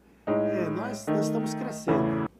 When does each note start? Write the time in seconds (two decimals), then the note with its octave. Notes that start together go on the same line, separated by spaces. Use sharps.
0.27 A2 G#3 D#4
1.07 D#3 A3 D#4
1.88 E2 C#3 E3 A3 E4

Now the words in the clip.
É, nós, nós estamos crescendo.